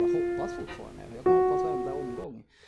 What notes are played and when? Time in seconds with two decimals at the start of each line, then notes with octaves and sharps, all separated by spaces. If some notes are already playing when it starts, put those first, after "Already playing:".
Already playing: F4
1.26 F#4